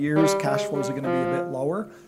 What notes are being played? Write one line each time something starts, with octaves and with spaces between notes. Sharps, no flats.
G3
G#3
G3
F3